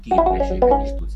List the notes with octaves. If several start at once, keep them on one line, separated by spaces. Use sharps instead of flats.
F#2 F#4
E4
F#2 F#4
C#4
F#3
B3
G#2 C#4